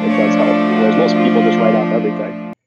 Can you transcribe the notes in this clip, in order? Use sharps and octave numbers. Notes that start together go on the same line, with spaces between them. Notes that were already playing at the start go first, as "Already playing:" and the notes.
Already playing: F3 A3 D4
C#5
A4
F#4
F4